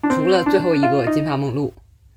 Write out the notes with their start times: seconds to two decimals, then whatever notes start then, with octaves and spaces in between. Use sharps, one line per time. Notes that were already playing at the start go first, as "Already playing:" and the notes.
0.03 D4
0.10 C4
0.46 D4
0.83 F4
1.07 D#4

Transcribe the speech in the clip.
除了最后一个《金发梦露》，